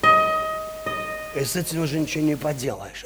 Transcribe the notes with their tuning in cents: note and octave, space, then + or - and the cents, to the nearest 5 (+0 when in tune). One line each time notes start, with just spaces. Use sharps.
D#5 +20
D#5 -5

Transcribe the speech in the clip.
И с этим уже ничего не поделаешь.